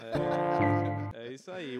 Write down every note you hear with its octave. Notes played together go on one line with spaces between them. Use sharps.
D3 F3
G#2 D4 B6